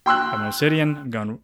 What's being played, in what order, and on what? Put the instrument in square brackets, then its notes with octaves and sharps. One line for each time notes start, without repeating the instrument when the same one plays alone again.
[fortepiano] G5 C6 E6 F#6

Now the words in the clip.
If I'm an obsidian, I'm going.